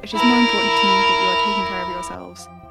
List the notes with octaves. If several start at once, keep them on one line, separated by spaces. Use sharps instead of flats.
E4 A#4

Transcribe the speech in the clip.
It is more important to me that you are taking care of yourselves.